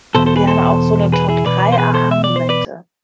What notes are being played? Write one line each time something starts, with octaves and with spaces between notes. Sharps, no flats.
E2 B2 A4 C5
A4 C5
G#4 B4
A4 C5
G#4 B4
E4 G#4
E2 B2 B4 D5
C5
G#4 B4
A4 C5
E5
D5
C5
B4 D5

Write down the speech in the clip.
gerne auch so eine Top 3 Aha-Momente?